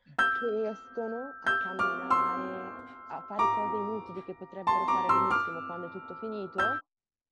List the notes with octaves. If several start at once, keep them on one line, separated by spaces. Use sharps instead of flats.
E6 G6
E6 G6
D6 F6
C6 E6
A#5 D6
A5 C6
A#5 D6
C6 E6
D6 F6
E6 G6